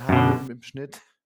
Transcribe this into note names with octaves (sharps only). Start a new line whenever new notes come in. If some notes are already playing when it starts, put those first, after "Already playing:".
F#2 B2 D3